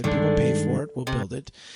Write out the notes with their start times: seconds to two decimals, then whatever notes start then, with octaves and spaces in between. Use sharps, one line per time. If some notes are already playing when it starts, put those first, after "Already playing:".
0.04 G2 D3 D#3 G#3 D4
1.07 C3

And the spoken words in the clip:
If people pay for it, we'll build it.